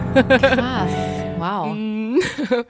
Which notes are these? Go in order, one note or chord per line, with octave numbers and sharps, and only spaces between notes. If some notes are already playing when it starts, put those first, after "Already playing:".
Already playing: F#1 E2 B2 F#3
F#2 D3 G3 F#5
F#5
E5
E5